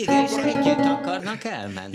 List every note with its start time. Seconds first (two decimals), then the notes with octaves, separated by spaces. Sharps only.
0.08 C#4
0.43 D4
0.55 C#4
0.66 D4
0.79 C#4